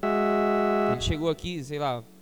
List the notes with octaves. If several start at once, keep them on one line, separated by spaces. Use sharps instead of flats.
G#3 F#4 E5